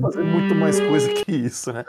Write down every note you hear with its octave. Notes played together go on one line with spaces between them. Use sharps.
G3
G#4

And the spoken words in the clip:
fazer muito mais coisa que isso, né?